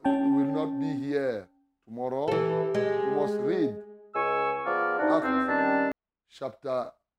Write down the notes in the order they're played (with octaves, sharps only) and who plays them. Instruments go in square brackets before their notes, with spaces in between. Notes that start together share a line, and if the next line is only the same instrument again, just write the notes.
[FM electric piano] C#4 G5 A5
[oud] E3 A4 [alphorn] G4
[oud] G#3
[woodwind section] C#2 G#3 G#5 C#6 E6
F3 B3 G#4 A#4 D5
C3 D4 D#4 F#4
E2 C4
D#3 G3 C#4 D4 A5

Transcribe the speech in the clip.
we will not be here tomorrow, you must read Act chapter